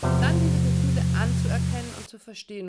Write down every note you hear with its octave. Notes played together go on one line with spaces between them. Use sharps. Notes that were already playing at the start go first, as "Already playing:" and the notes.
E2 C3 F3